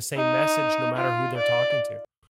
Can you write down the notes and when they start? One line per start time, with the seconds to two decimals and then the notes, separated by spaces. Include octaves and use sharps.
0.17 D#4
0.97 F4
1.37 D5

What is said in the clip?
same message no matter who they're talking to?